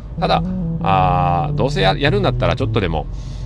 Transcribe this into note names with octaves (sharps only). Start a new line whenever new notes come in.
E3
E3
F#3
E3
E3
C#3
D3
B2
A2